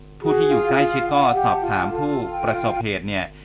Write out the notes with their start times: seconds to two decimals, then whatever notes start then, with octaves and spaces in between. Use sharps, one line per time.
0.21 F#4 G#4
0.49 F4
0.63 F5
0.78 F4
1.05 F#5
1.33 G4
1.47 A5
1.62 F4
1.90 F4 A4
2.32 G5